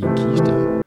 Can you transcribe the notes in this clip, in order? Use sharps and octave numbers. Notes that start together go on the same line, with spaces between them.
C3 E3 A3
C3 E3 A3
C3